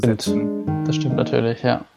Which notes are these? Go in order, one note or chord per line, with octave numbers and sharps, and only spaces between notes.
G#3 D4
D#3
A#3 D#4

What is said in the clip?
setzen. Das stimmt natürlich, ja.